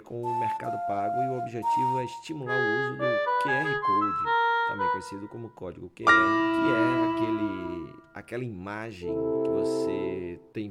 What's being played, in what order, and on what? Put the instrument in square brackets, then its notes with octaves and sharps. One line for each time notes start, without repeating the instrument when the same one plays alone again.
[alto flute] A5
F5
A#5
[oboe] G#4
D5
B4
G#5
G#4
C6
E6
A#4
B4
[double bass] E4 [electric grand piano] D6 F6 A#6
[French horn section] C3 E4 A4